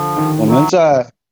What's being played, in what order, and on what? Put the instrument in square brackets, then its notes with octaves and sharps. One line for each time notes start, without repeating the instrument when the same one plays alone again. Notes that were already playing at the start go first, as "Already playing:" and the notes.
Already playing: [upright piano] D3 D4 [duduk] F3
[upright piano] D#3 D#4
[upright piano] E3 E4 [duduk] F#3